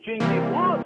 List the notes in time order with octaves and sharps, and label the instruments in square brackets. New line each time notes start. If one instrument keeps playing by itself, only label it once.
[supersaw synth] C3 E3 G3 A#3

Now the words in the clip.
Chunki bu